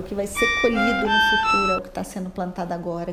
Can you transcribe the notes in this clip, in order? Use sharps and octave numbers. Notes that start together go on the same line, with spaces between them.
D6 A#6
C4 F5
A5 G6
E6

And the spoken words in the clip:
O que vai ser colhido no futuro é o que está sendo plantado agora.